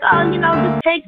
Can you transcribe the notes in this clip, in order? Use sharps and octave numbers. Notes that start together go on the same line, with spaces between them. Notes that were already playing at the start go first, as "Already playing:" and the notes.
D2 D3 G3
D2 D3 A#3 E5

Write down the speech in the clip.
oh, you know, just take